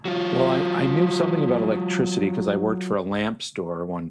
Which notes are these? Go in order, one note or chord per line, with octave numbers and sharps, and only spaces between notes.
F#3 F4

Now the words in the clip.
Well, I, I knew something about electricity because I worked for a lamp store one